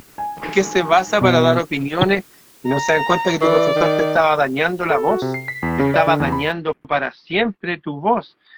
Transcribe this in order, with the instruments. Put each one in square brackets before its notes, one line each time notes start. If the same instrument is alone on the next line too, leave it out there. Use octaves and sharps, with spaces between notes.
[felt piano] G#5
B2
[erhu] A#5
[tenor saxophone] E3 [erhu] D5
[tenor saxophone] D#3
[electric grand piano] A4
F#4
C3
C7
B6
E2
C#3
D5
D3
E2
B5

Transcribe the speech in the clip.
que se basa para dar opiniones y no se dan cuenta que tu profesor te estaba dañando la voz, te estaba dañando para siempre tu voz.